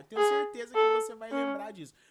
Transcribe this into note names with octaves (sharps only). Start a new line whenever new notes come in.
G#4
A4
C#4